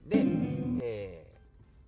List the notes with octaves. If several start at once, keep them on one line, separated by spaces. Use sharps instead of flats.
G3 C4 D4
A2 D#3 F3
F#1 B3
E1